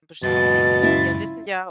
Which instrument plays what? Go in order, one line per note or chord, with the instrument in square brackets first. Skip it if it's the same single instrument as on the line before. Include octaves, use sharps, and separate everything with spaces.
[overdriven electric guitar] C#2 F#2 [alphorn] B2 [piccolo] A6
[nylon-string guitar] C#4 E4 F4